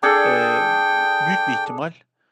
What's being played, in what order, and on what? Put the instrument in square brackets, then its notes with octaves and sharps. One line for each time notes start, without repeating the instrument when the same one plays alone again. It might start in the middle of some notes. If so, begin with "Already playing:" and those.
[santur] D4 G#4 A4 [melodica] G5